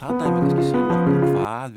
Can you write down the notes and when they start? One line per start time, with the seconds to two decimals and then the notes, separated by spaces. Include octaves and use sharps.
0.09 B3
0.25 F3
0.42 C#3
0.58 F4
0.74 B3
0.90 F3
1.06 C#3
1.22 F4